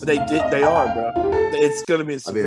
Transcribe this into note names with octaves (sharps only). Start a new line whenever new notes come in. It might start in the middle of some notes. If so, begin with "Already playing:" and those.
Already playing: D2 C3 D#3
F5
F5
D#5
G5
G5
F5
F4
G4
A4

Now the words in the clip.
they did. They are, bro. It's going to be severe.